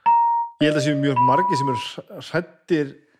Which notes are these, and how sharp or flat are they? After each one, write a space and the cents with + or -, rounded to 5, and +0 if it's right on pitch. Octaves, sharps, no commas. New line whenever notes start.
A#5 +5
D5 +45
B5 -15